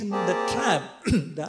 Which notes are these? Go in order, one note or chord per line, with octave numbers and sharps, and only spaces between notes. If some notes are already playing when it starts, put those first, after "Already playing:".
A#3 C4 G4 G#4 D5 A5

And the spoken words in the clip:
in the trap, the